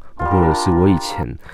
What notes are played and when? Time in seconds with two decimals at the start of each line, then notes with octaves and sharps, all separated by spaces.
0.19 F4
0.25 G3
0.31 A#4
0.37 D4
0.43 A#4